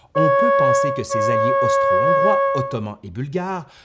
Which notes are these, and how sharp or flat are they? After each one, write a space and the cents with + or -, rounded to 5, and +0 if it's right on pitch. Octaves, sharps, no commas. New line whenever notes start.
C#5 +0
C#5 -15